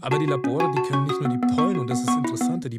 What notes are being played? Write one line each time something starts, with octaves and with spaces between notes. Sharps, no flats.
F#4 A5
F#4
C#4
F#4 G#5
F#4 A5
C#4 C#6
F#4 D#6
B3
B3
B3 C#6
F#4
B3
B3 C#6
E4
B3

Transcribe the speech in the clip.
Aber die Labore, die können nicht nur die Pollen, und das ist das Interessante, die